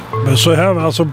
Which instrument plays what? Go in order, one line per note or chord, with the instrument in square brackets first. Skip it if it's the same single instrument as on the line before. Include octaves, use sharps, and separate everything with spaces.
[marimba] A2